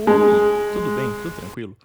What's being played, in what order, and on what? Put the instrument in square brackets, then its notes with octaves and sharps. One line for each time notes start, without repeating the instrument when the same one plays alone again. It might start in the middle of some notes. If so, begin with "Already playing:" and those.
[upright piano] G#3